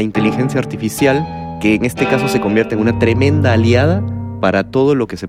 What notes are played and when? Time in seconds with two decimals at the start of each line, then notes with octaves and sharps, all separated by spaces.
0.15 A2 D3 C#4 G4
0.98 E2 G#5
1.97 G3 A3 G4 B4
2.63 G2 C3 A#3